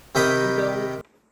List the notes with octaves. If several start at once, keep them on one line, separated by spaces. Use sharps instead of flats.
C3 D#3 A#4 G5 B5 D#6